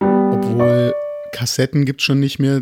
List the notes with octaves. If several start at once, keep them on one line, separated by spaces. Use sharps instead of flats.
G3 B3
D5 C#6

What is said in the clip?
obwohl Kassetten gibt es schon nicht mehr.